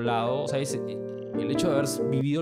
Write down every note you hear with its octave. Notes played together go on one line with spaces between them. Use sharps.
A#2 G3 A#3 A#4
D5
C5
A#2 G3 A#3
A#2 G3 A#3 D4
E4
E4
A#2 G3 A#3